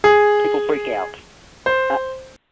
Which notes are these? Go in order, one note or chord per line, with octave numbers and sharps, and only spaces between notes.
G#4
C5